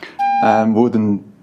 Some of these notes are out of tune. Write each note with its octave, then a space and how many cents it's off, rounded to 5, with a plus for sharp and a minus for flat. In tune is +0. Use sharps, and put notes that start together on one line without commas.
G5 +35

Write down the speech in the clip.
ähm, wurden